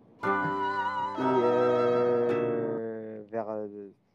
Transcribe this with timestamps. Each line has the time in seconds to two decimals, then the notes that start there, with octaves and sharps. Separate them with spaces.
0.23 G2 G3 C4 D4 F5 B5
1.18 D#3 F#3 D#4 E5
2.29 B2 D3 E5